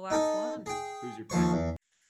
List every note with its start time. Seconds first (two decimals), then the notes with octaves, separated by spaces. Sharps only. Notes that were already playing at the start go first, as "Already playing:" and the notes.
0.10 D#4 A4 G#5
0.66 G#4 G5
1.30 D#2 F3 C5 C#6
1.53 E2